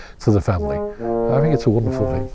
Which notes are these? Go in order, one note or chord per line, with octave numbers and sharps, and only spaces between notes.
G#3
A#2
C3